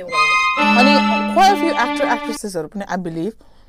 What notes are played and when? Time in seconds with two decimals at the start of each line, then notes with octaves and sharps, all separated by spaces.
0.13 C6 D#6 C7
0.56 G#3 D4 E6
1.46 D4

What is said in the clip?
अनि quite few actor एक्ट्रेसेसहरू पनि I believe